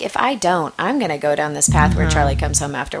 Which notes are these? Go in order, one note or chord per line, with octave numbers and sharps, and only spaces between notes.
C#2 G#2 D3 A#3